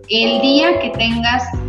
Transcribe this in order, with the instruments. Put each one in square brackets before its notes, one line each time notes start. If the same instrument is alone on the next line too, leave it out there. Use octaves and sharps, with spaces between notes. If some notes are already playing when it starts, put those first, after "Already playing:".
[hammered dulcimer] E3 F3 C4 [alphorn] C#5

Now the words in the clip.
El día que tengas,